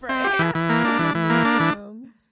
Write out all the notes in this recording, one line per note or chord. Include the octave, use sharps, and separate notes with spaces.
C4
G4
E3
E3
A#3
D4
E3
E3
A#3
D4
E3